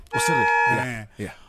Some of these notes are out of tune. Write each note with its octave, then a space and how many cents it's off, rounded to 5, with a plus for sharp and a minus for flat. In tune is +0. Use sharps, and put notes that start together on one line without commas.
A#4 +10 G#5 +45